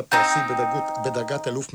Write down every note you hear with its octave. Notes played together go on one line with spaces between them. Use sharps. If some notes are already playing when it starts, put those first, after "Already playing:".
C4 D#4 G5